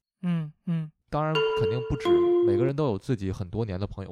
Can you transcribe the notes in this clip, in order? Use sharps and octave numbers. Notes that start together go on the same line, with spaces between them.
A4 B5
F4 C6